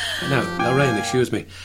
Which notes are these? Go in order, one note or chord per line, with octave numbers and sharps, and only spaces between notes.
F3 G4
A#2 F5 G5 G#5 D6